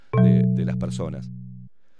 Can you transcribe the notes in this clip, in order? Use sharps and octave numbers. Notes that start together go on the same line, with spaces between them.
B2 F#3